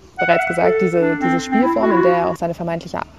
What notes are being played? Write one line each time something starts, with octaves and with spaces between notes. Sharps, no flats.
F#5
E5
F#5
A4
D4
C4
C4
E4
F#4
E4
F#4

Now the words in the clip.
bereits gesagt, diese, diese Spielform, in der er auch seine vermeintliche